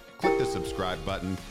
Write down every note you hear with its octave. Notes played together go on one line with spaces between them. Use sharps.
E4 G4 A#4 G5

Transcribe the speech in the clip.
click the subscribe button,